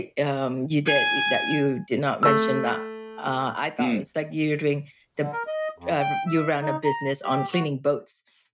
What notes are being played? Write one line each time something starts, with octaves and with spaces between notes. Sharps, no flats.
G#5
A3 E6
D3
A#4
D#5
F2
G5
E5
D#4
A#5
G4
F#4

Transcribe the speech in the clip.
um, you did that you did not mention that uh, I thought mm. was like you're doing the uh, you ran a business on cleaning boats.